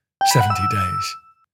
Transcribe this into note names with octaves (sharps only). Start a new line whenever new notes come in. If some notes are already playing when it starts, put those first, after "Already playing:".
G5
B5
F#5
E6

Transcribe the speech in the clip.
70 days.